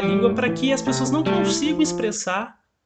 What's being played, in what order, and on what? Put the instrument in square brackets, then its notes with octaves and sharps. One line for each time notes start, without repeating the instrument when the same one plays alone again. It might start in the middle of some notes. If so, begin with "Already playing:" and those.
Already playing: [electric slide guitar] G3
[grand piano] A2
A2
E3
A3
C3
C3
[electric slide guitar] G3 [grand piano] A3
[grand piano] E4
F3
F3